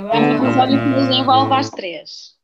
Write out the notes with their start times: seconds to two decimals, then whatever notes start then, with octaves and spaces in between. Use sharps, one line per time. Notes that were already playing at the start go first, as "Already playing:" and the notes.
0.13 D3
0.42 A#2
0.71 A#2
1.31 A2